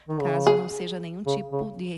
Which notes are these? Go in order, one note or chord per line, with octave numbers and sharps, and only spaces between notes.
D#3
C#3
G#4
C#3
C#3